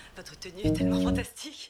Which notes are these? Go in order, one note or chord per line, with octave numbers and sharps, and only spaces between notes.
G#1 A2 D#3 F3
F#2
C2 G#2